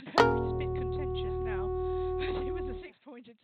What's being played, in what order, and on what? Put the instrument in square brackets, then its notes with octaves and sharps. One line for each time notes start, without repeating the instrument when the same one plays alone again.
[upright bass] D#1 [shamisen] C#3 A#4 [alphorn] F#4